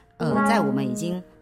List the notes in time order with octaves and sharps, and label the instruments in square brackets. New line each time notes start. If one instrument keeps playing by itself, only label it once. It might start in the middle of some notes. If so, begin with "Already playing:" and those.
[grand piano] A#3
[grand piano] G#3 [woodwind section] C#4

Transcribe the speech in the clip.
呃，在我们已经